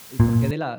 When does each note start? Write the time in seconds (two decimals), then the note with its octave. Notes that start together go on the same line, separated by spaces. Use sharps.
0.20 A#2